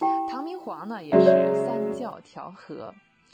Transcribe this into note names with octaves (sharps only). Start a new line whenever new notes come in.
E4 G4 G5
C#3 F#3 G#3 F#4 D5 E5
C#5 D5 E5